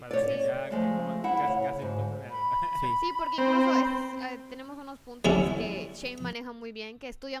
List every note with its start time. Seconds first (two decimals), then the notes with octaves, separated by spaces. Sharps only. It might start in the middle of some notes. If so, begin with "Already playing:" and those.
0.11 C#5 D5
0.71 F3 G#3 A3
1.24 E4 F#5
1.46 C#3 C#5
1.79 D2 G#2
2.31 B5
3.38 C4
5.25 G3 C#4 E4